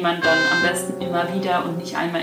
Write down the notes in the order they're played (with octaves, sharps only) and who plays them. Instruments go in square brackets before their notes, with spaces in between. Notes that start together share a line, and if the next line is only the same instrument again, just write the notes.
[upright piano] C3 [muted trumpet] C5
[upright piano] F#3
C3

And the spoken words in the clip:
man dann am besten immer wieder und nicht einmal